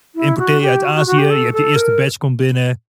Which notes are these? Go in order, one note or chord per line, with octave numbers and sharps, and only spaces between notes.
E4
F#4
G4
F#4
F#4
F#4
G4
A4
A4
A#4